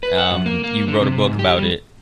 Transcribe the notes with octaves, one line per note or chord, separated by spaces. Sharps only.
B4
F#5
F#2
A#3
A#3
D3
C3
C3
G#2
G4
G3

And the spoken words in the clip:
Um, you wrote a book about it,